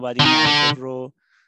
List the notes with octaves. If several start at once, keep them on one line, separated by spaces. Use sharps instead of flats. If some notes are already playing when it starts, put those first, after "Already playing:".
D3
D#3
D3